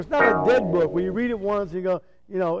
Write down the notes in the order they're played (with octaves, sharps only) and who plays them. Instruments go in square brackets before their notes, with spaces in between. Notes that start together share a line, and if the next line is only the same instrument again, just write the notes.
[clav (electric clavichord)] F#2 D#4 A#4 A#5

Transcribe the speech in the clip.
It's not a dead book where you read it once and you go, you know,